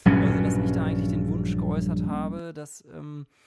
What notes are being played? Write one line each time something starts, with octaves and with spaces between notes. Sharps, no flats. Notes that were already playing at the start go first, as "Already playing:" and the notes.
A#1 G2 F#3 C#4